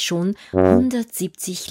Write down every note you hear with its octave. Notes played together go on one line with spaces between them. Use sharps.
F#2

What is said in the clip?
schon 170